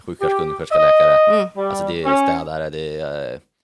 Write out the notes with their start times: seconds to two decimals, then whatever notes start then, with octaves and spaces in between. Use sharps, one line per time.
0.21 G4
0.71 D#5
1.56 G3
2.04 C#4